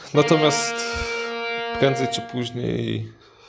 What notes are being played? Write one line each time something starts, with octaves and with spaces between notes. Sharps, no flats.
A#4 F5